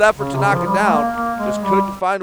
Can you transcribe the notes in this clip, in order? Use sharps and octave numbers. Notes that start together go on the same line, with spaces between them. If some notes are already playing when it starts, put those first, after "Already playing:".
C#3
C3
C#3
F3
G3
G#3
A#3
A#3
G#3
G3